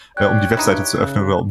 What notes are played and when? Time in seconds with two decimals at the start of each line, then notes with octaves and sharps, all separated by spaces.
0.17 G4 C#5 D5 G5 F#6
0.57 G2 D#4 E4
0.92 C#3